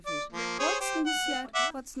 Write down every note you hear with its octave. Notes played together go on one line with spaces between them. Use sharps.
D5
F3 A#3
G#4 C5 C#5
G4 C5
F#5
E5 F#5 D6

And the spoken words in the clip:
vez. Pode-se negociar, pode-se